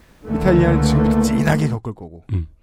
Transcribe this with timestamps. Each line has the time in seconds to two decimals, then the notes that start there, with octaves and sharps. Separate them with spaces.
0.25 C#2 D3 E3 A3 A#3